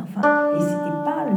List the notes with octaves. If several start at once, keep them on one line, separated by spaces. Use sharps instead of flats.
D4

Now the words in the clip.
enfin, et c'était pas le